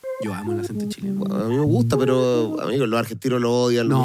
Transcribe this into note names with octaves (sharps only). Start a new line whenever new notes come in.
C5
A5
F4
G#3
G3
A5
A#2
G#4
D#4